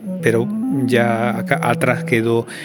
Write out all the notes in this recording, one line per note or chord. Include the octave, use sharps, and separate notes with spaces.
F#3
E3
F#3
G#3
A3
C4
C#4
C4
G#3
G#3
F#3
E3